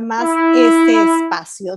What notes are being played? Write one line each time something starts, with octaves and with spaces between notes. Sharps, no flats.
E4